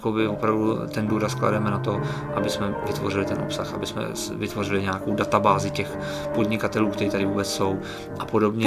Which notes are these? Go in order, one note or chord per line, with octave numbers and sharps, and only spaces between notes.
G2 D3 G3 C5
D#5
D5
C5
G2 D3 G3 C5
C2 C3 F3 G#3
C2 C3 F3 G#3
D2 D3 G#3
D5
D2 D3 G#3 C5
A#4
F2 D3 G#3 G#4
D4
D#4
F2 D3 G#3 F4
D#4
F4
G#2 F3 G#3 D#4
G#2 F3 G#3
F4
G2 D3 G#3 D#4
G2 D3 G#3 D4
D#4
D4
D2 D3 G3
D2 D3 G3
D4
G#2 G3 D#4
G#2 G3 D#4
D4
D#4
G#2 D#3 G3
G#2 D#3 G3 F4
C2 C3 G3